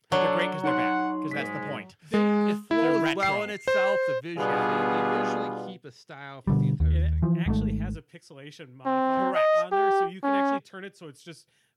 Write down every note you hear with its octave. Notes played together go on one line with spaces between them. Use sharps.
F#3 D4 A4 F#5
D#4 F#5 C6
G#2 G#3 B6
G#3
E4
C7
C5
B2 G3 B3 D4 F4 G#4
B2 D3 G3
D#2
E3 F3
G#1 G#2 D3 A3
C4
D#5
G4
C#4